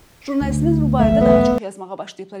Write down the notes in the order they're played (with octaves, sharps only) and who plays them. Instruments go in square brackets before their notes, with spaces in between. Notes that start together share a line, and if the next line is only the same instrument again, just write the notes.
[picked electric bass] D2
[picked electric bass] E1 B1 A3 [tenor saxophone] E5
[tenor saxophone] B3